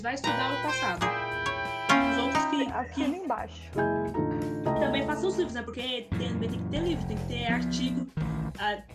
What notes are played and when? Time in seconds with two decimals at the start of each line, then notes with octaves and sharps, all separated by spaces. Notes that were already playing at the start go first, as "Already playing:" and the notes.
0.24 A#2 B4 G5 A#5
0.66 C5 G5
1.01 A#2 E4 G#4 G5
1.46 C#5
1.89 C#4 F4 C#5
2.35 D#4
3.75 F#1 G#3 E4 G#5 G6
4.14 A1 D3 D#4 F4 A4 A#5
4.65 C#2 A3 E4 D#5 A#5
6.11 F#2 A#2 E3
6.75 F1
7.49 F3 B3
8.17 A1 D#3